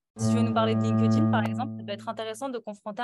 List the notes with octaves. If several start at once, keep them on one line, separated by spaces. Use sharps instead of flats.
A2
A2